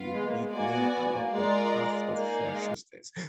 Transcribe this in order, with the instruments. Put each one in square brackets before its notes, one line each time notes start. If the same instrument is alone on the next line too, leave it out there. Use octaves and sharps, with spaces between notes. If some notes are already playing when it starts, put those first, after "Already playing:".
Already playing: [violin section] B3 F4 B4 F5
[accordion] G#3
A#3
G#3
[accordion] A#3 [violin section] F#4 D5 G#5
[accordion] B3
B3
A#3
[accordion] G#3 [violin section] F4 A#4 D5
[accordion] G#3
[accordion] A#3 [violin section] D#4 A#4 D5 F5 G#5
[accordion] G#3